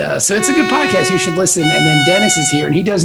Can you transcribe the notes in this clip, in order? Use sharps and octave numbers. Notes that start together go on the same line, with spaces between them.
F#4
F#5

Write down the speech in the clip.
uh, so it's a good podcast. You should listen. And then Dennis is here, and he does